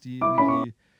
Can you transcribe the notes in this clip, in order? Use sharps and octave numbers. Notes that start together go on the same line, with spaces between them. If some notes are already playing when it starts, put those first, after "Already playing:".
E4 D6
C#4 B5
C#6